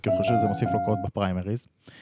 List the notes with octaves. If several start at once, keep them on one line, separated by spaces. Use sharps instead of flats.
F#2 E5
F5
C#3 E3
F#5
F#2 F5